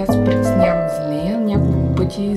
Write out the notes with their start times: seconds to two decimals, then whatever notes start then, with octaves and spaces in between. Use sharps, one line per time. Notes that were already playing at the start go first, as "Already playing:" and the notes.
0.08 G#2 G#3 B3 D5
0.27 C5
0.45 E5
0.59 E5
0.63 D5
1.54 E2 C3 E3